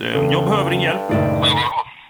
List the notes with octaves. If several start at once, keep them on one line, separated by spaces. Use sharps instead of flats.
E2 G2 C#3 A4
F#1 A2 D#3 G#4 D5 E5